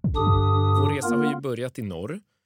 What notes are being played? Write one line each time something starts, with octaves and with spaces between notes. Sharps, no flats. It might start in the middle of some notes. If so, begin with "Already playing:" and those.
G2 D3 D4 G4 D#6
A#3 B3 F4 A#4